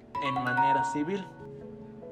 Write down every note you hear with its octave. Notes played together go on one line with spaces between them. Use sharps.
B5
C#6
F#5
F#6
A#5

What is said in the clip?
en manera civil.